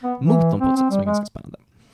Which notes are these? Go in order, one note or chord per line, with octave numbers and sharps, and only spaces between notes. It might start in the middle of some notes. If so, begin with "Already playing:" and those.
B3
E3
C4
C4
G3
G#3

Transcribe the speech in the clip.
mot dem på ett sätt som är ganska spännande.